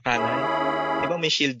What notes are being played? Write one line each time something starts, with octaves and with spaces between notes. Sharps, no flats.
D#2 C#4 E4 G#4 B5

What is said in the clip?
kanan. Di ba may shield